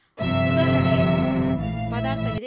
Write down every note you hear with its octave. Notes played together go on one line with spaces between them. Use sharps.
G1 F2 C3 E5
A#1 A2 E3 F5
E5